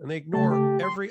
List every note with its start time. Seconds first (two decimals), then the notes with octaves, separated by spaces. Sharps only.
0.33 C#3 A3 A5
0.50 G4
0.83 C6